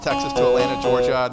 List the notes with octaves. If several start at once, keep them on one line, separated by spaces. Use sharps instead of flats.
C#4
B2
C#4
B2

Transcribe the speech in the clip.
Texas to Atlanta, Georgia. I'd